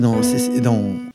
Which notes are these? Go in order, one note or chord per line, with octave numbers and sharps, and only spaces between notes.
B3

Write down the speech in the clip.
dans, dans